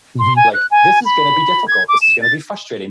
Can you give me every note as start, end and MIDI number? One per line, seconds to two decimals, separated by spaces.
0.19 0.36 84
0.36 0.49 80
0.54 0.66 90
0.71 0.99 80
1.05 1.67 83
1.68 1.83 92
1.88 1.98 86
2.02 2.16 100
2.22 2.33 93